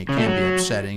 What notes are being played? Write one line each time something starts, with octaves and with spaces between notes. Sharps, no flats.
C#3
A3
F#3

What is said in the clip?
It can be upsetting.